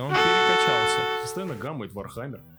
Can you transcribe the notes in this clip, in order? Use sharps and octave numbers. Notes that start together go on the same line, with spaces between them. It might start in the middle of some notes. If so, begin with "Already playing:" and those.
F#4 A4